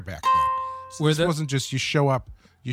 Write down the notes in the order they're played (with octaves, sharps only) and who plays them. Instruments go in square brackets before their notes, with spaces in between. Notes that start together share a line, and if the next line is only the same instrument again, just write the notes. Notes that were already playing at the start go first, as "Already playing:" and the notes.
[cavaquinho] C5 A#5